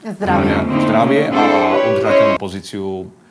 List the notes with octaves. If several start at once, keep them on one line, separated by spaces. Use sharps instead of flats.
F2 D3 G3 A3 C#4
D3 A3 A#3 C4 D#4 E4
C#3 C#4 D#4
C4 D4 E4 G#4 A4 C5
G4 B4 C#5
C#4 E4 C5 C#5 D#5